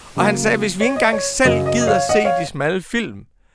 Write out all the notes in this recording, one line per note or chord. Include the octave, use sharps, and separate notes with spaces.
C#3 F#3 A#3
C#5
D#5
C#5
F#2 C#3 F#3 D#5
D#5
D#5
C#5 F5
D#5 F#5
C#5 F5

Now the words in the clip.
Og han sagde, hvis vi ikke engang selv gider se de smalle film,